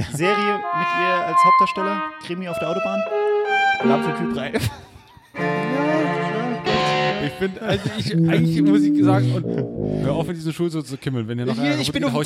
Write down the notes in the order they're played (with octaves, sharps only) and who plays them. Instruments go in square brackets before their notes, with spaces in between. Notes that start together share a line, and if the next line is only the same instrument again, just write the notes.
[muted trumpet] G#4
F4
C6
D#4
[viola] E5
G#4
G5
A#3 G4
[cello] D3 F3
[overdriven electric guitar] F#4 C5
[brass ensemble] E3
D4
B2
A#1
G#1